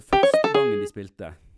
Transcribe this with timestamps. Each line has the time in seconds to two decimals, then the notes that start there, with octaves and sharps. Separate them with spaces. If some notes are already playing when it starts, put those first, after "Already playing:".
0.13 G4
0.23 C#5
0.34 D#5
0.44 A4
0.54 G#4